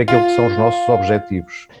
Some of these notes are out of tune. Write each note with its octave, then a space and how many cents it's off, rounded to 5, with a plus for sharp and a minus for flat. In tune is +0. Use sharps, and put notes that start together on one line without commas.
F4 +0